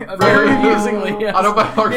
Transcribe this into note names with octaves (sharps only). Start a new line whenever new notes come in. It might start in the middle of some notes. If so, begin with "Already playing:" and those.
G#3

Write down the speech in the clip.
very amusingly. Yes. Autobiography.